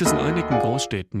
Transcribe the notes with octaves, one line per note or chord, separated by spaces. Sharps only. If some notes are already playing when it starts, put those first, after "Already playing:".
D#2 A3 F#4 D#5 B5 E6
F4 G#4 D5 F#5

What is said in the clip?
es in einigen Großstädten